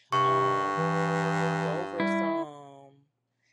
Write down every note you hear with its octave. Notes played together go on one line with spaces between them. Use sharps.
G2 C3 C#6
E3
G3 E4